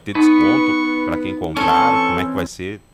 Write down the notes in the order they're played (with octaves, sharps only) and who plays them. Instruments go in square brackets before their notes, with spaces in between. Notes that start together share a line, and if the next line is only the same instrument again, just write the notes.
[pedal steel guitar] B3 B4 [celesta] D#4 [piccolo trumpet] C#6
[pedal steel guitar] E3 C4 C#4 [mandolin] A4 [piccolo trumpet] C#6